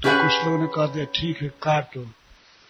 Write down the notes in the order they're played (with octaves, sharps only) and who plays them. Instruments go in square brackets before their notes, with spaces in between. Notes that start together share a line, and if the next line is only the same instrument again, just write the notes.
[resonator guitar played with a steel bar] C#4 G4 G#4 B4 F#5